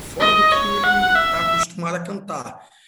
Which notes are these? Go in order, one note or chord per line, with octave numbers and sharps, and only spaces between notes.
D#5
C#5
F#5
E5